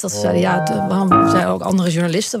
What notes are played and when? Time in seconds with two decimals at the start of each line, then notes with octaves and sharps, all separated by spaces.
0.09 G#2
0.46 D#3 G5
1.11 A1 A#4 D#6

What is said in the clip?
Dat ze zeiden, ja, de, waarom zeiden ook andere journalisten...